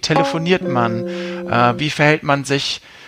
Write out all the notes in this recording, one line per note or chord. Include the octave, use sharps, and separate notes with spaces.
C#4
F#3 F4 C5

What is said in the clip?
telefoniert man, äh, wie verhält man sich